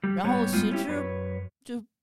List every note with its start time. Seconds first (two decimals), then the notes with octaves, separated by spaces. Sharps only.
0.04 G3
0.24 G#2 G3 B3 C#5
0.53 G3 G#3 B3 F4
0.71 C#4 E4 G4
0.88 F#2 B4 C#5